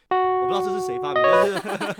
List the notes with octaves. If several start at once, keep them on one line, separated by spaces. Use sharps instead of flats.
F#4
D#5
C#5
B4